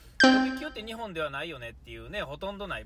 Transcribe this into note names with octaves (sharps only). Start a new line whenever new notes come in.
C4 G6